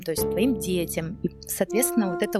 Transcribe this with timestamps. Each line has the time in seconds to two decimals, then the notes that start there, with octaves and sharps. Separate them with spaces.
0.18 C#2 G2 A4
1.68 F4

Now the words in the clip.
то есть твоим детям. И, соответственно, вот это